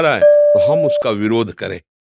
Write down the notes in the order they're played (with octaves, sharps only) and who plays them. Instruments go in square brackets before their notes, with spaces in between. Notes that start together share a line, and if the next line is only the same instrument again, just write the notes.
[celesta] D5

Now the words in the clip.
रहा है तो हम उसका विरोध करें।